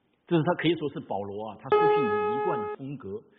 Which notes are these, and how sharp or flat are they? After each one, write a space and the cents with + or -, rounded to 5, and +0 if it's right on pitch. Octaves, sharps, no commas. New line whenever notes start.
G#4 +20